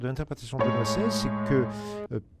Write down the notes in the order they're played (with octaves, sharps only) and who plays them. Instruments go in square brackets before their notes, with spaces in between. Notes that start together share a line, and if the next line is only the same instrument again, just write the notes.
[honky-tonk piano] A2 C#5 [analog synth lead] G#3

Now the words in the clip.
de l'interprétation de Benoît XVI, c'est que euh,